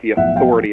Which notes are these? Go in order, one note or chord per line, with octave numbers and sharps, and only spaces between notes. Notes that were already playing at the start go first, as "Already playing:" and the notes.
B1 A2 F3 E5 F#5
F5 G5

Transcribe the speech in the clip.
the authority